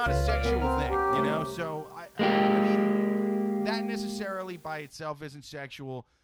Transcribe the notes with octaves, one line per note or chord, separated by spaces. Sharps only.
C#2 C#3 F4 B4
F5 D6
D2 B3 A#4 G#5
C4 A#4 F6
C#4 G4 A#4
C3 G3 A3
G#3 A#3 G4